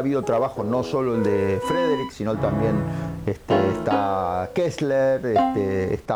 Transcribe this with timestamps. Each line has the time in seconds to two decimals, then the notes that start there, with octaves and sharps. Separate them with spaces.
0.23 G#4
0.56 E2
1.14 A#4 B4
1.63 C4 B5
2.31 D2 G#2 C#3 E3
3.50 D#3 E3 A3 C#4 F4
3.91 C#4 B4 C5
5.36 C4 F5